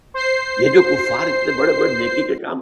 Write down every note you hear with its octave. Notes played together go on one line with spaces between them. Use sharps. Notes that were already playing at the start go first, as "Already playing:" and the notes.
C5 C7